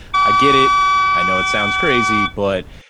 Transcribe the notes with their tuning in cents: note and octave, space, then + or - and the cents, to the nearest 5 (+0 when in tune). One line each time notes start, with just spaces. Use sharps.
F#5 +40 D6 -40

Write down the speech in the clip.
I get it. I know it sounds crazy, but